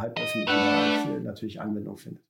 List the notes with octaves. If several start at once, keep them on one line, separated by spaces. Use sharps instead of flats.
D#5
A3 D4 B4 F#5